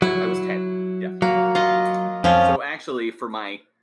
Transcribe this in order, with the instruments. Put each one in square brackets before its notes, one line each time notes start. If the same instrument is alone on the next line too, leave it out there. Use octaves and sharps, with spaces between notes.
[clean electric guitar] F#3 [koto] E4
[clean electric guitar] F#3 [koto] A#3
[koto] F4 D#5
[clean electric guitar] F2 [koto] F3 C#4 F4